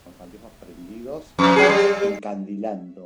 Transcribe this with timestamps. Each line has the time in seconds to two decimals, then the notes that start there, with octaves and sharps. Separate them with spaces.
1.39 F2
1.56 G2 F#3 G#4
1.69 G3